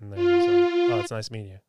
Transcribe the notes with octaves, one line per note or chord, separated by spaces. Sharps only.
F4